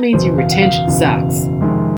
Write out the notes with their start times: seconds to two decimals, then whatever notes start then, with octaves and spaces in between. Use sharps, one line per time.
0.13 F#1 E2 B2 C5
0.38 F5
0.52 F#5
0.62 F5
0.87 F#1 E2 B2
1.61 F2 C3 D#3 G#3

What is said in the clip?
means your retention sucks.